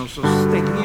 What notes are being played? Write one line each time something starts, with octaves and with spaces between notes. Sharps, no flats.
G2 D3 G3 D4 F#4